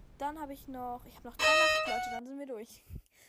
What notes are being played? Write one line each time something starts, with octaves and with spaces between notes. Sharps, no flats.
D#5 E6
F#5